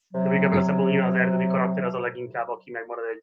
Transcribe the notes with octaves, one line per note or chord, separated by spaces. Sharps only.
C3 F#3